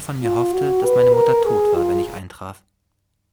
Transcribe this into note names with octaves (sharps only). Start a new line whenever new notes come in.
F4
F#4
B4
A#4
G#4
F4